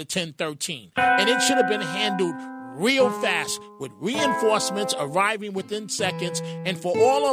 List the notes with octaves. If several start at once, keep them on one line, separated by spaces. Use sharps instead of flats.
C4 B4 F#5
G#3
A3 C4 E4
C4
E3
A4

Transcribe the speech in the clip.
a 1013. And it should have been handled real fast with reinforcements arriving within seconds. And for all